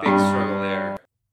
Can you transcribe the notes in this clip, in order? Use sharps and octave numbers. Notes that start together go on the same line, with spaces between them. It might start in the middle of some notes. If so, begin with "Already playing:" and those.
G2